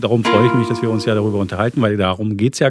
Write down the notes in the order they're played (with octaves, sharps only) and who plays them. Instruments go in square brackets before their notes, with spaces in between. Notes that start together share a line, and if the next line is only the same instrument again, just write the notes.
[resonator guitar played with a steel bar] A#3 E4 F4 A#4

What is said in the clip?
Darum freue ich mich, dass wir uns ja darüber unterhalten, weil darum geht es ja